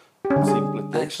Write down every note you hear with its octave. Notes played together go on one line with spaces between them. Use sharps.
G4
C#4
D3
G3
G#4